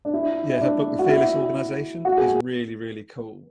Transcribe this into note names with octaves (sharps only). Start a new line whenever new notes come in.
D4
E4
E4
D4
F#4
E4
F#4
G#4